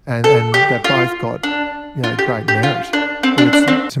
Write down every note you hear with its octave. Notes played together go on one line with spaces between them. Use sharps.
A4
G4
F4
D4
F4
G4
G4
F4
D4
C4
D4
D4
C4